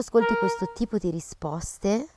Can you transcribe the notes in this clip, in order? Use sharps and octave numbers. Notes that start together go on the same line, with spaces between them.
A#4